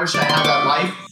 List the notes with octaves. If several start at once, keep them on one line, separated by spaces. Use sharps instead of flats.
D5
B5
C6
C#6
D6